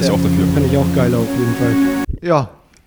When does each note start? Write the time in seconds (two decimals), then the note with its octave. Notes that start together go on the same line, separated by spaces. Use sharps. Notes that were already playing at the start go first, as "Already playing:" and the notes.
Already playing: F2 C#3 F3
1.17 F#3 A#3 C#4 F#4 C#5